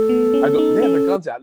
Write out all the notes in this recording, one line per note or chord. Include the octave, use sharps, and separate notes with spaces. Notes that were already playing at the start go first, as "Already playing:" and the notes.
Already playing: A3 A4
B3
C#4
D#4
C#4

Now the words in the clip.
Mhm. I go, they have their guns out.